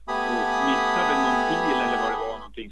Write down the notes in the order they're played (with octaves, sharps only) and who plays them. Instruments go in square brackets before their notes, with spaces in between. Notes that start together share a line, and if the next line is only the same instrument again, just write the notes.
[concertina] A3 B3 G4 G#5 B5 D#6